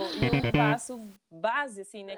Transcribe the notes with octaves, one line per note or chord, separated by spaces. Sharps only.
B2
C#3
A#2
D3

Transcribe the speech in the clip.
E um passo base, assim, né?